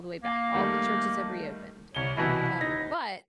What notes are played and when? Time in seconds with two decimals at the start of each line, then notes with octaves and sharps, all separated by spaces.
0.24 A#3
0.54 D#3 G3 A3
1.95 C2 C#5 G7
2.17 C2 B2 E3 E4
2.61 D#1 D#4 A#6